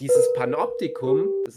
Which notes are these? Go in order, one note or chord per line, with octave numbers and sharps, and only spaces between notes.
B4
A#4
G4